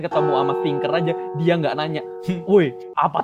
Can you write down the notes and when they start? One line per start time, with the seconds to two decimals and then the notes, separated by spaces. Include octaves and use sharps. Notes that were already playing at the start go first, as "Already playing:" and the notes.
0.11 F#3 A#4 G5 A5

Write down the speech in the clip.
ketemu sama Thinker aja dia nggak nanya hmm. woi apa